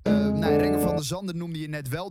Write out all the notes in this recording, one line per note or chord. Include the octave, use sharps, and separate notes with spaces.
F2 G#3
D3
D4